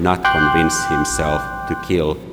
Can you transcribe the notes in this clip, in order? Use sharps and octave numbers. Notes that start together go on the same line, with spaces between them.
G5 C6 D6 F#6 G6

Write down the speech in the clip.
not convince himself to kill